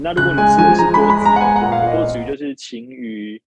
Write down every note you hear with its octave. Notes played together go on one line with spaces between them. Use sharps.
C#3 F#6
G#3 G#5
F3 G#5
G#5
G#3 A#5
B5
G#3
B5
G#3 A#5
F#5
B3 G#5
F#5
A#2
F5
A#2 D#5
B3